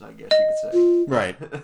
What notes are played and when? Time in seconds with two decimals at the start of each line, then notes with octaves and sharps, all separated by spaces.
0.31 D#5
0.73 F4